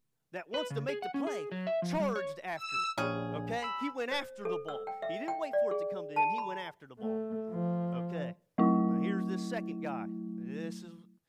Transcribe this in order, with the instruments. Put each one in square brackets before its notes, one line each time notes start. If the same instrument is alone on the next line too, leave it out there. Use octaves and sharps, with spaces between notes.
[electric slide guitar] B4
C#3
G#4
F#5
C#4
G#4
F#3
E5
F3
G3
C#5
[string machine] E6
[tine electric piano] A#1 [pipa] G3 C#4 G#4
[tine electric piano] B5 E6
[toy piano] C5
A4
E6
G5
E5
G5
D5
G#4
A5
B5
[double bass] A3
F3
[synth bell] F#3 A3 E4